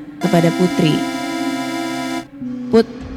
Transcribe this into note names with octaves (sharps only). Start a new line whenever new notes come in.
C4 E4 F5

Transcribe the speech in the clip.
kepada Putri. Put,